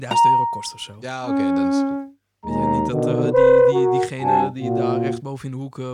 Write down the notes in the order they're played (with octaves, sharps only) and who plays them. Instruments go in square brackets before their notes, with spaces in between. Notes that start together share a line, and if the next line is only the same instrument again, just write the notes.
[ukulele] A#5
[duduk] C#4
[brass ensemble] D#2 G#3 A#5
B2 D3 D#3
B4 C5
F#4 A#4
G2 C3 G3 F#4 G#5 A5
A#2 F4 F#4